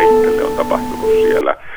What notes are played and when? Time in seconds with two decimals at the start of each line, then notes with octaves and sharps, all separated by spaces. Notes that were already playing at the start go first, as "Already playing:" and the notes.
Already playing: A4 A5
0.11 B3
0.42 D4
0.72 B3
1.03 A4